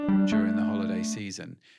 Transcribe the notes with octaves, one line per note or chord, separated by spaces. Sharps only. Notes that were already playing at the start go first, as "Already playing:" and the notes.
Already playing: D4
G3
A3